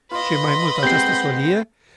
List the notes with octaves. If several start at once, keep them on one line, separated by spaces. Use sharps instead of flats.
F4 B4 D#5 C6
G#3 C4 G4 F#5 G6 C7